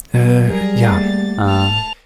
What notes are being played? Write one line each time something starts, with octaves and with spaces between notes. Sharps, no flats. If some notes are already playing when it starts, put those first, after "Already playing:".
F#3
G3 G#4 A#4
A3 A#3 F#5 A6
A5 F7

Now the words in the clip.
äh, ja. Ah,